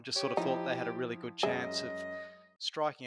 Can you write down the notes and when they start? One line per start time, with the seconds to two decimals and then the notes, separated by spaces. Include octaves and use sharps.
0.16 G4 C#5
0.37 F3 D#4 E4
1.43 F#2 G#3 D#5 E5